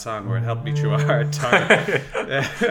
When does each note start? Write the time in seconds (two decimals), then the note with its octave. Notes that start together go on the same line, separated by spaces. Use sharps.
0.21 A#2
0.62 D3